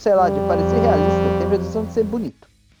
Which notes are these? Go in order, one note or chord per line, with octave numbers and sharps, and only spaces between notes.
F2 G3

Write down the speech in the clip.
sei lá, de parecer realista, tem pretensão de ser bonito.